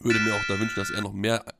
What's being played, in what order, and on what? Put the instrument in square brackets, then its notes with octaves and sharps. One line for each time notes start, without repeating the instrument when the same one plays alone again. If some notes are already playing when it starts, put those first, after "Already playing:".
[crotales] F6 F#6 A6 B6 D7 E7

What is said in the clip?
Würde mir auch da wünschen, dass er noch mehr